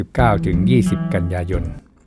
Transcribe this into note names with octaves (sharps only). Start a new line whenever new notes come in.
E3
F#3
E3
D3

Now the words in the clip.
19 ถึง 20 กันยายน